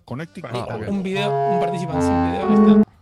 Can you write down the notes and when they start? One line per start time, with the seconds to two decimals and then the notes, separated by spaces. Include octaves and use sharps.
1.15 C#3
1.91 F2
2.42 G#3 A3 F#4